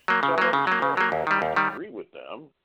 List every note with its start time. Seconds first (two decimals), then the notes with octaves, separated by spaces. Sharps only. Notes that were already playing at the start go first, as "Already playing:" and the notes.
0.08 F#3 A#3
0.23 C#3
0.38 F#3 A#3
0.53 C#3
0.67 F#3 A#3
0.82 C#3
0.97 F#3 A#3
1.12 D#2
1.27 D#3 G3
1.42 D#2
1.56 D#3 G3